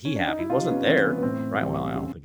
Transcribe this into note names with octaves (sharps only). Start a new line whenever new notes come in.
C#4
D4
D#4
E4
C3 D#4 F4
B3 C#4
E3 G3 C4
B3
B3
A2 C4
E3 G3
C#3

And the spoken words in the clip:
he have? He wasn't there, right? Well, I don't think